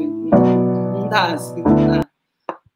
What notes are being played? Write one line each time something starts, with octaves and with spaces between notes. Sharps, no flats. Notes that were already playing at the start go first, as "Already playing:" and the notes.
Already playing: A2 E4
B2 F#3 B3 F#4 D5
D2 D3 B3 E4